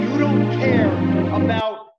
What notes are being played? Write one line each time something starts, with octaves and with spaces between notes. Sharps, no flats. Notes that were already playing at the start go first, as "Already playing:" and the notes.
Already playing: A#2 G#3 D4 F4
G2 F3 C4 D#4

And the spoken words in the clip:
you don't care about